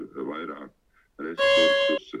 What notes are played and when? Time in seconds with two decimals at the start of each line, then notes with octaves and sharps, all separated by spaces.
1.38 C#5 C6